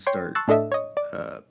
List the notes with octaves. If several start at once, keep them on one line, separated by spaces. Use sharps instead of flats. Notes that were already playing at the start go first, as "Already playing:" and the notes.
C#5 G5 C6
A5 C6 C#6 E6 F#6 A6
A2 D4 A4 D#5 E5
C#5 D#5
D5